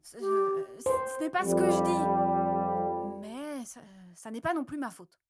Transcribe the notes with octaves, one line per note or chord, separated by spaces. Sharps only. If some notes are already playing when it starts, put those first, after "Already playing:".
G4
C5
F2 G3